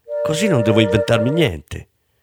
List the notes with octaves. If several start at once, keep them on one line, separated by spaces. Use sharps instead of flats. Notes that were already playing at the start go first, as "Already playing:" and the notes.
A#4 D5